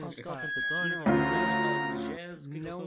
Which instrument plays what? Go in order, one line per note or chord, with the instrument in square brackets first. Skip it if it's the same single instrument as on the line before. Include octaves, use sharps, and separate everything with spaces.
[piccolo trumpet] G#6
[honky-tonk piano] D2 C#4 F4 [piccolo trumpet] A#5